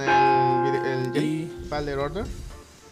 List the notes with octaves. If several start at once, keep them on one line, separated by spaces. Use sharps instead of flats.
F4 C5 G#5